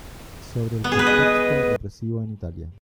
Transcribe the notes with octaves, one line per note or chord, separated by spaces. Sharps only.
B3
G#4
B4
D#5